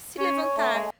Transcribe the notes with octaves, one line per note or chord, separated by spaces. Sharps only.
C#4
C#5
A3
G#3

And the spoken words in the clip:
se levantar,